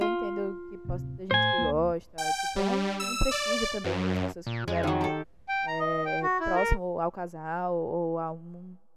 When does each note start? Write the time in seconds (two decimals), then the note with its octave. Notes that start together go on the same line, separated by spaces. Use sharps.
0.01 F4
0.85 D1 C3
1.31 A2 C5 G#5
1.58 C#2 A#3
2.18 G5
2.56 G3
3.00 E6
3.31 D5
3.84 F#2
4.47 A#2
4.68 F2 G#3
4.83 D#3 F#3
5.01 G4 A4
5.49 G5
5.68 A#5
5.80 D#5
6.05 G5
6.23 F#4
6.40 E4
6.55 A#4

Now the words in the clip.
Eu entendo que pode ter gente que gosta. Tipo, é um, um prestígio também para as pessoas que estiveram é, próximo ao casal ou a um,